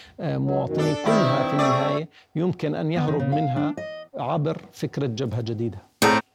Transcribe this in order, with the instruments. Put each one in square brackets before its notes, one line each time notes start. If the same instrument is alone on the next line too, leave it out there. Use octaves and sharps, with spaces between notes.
[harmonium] F#3
F#2 B2 D#3
[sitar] D4 A4
[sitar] G2 D#3 E4 [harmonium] C4 E5 G5
[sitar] A3 G#4 D5
[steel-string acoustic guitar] B3
D#3
C#3
F5
D4
D#5
[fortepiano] A2 A3 A#5 [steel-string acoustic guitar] C4 [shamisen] G#4 D5 F#5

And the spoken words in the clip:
آه، مواطني كلها في النهاية يمكن أن يهرب منها عبر فكرة جبهة جديدة.